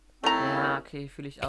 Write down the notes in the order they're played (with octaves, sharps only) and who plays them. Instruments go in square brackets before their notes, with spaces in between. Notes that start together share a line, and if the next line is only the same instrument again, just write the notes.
[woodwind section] D#2 C4 E4 [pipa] A3 A#5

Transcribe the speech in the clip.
Ja, okay, fühle ich auch.